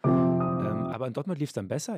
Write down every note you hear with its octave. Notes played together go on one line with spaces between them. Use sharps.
C3 F3 C4 D6
D#6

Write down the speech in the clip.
Ähm, aber in Dortmund lief es dann besser.